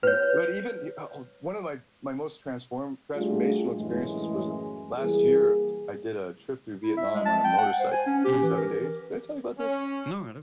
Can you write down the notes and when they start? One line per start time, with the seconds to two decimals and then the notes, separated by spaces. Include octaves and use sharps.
0.03 B4 C#5
3.15 G3 A3 D4 F4 F#4 G#4
3.76 F#2 A2 E3 G#3
4.99 E3 G3 A#3 G#4
6.83 E4
6.97 E5
7.14 G#3
7.26 A5
7.44 G5
7.58 F#5
7.80 C5
7.93 G#5
8.06 C#4
8.25 G4
8.43 E3
8.57 A#4
9.59 C#4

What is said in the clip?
But even oh, one of my, my most transform transformational experiences was last year. I did a trip through Vietnam on a motorcycle, Mm. seven days. Did I tell you about this? No, I don't.